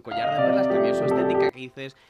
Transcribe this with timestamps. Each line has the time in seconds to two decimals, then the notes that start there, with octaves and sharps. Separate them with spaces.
0.11 F5
0.24 D#5
0.38 C3 D5
0.70 F3 A3 G4
1.02 C3 G4
1.11 A4
1.21 G4
1.34 G4